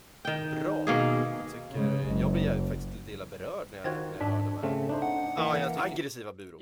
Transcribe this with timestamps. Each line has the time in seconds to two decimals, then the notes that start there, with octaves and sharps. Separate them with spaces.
0.25 D#3 G5
0.87 B2 A#3 G#4
1.72 C#3 G#3
2.06 F#1
3.84 D#3 F4 F#4 C5 G5 G#6
4.21 G#2 D4
4.63 C#3 A3 C4
4.89 D4 D#4 C5
5.02 F#5
5.38 E3 A#3 A#4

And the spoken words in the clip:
bra. Jag tycker, jag blir faktiskt lite illa berörd när jag, när jag hör de här Ja, jag tycker- aggressiva burop.